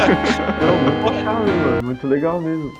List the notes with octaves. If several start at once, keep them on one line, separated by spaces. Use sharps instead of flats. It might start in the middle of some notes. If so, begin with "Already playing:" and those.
Already playing: D#2 D#3 G#3 C#4
G#2 D#3 G#3 B3
F#2 D#3 A#3 F4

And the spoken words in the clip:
Não, muito chave, mano. Muito legal mesmo.